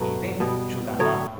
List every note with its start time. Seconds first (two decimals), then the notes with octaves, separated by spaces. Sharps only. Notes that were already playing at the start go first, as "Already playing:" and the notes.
Already playing: B2 F#3 A3 B4
0.40 B2 G3 B3
0.99 D3 F#3 B3 C#5